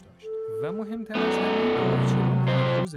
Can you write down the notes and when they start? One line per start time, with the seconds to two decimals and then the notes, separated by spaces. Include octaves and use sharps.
0.23 A4
1.15 F#2 B3 A4
1.73 C3 F#3
2.48 F2 C5